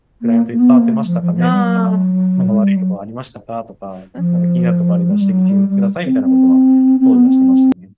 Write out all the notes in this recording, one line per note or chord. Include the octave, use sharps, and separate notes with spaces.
A#3
A#3
B3
A#3
A3
F3
F3
F3
G3
F#3
G#3
G3
F#3
F3
G#3
G3
F#3
G3
G3
C4
C4
C4
B3
C4